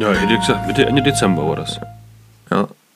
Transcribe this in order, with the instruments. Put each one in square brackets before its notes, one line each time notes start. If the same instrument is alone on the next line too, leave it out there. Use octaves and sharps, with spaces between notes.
[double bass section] A1 [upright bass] F#3 G#3 [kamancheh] F5 [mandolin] A#5 C#6 F#6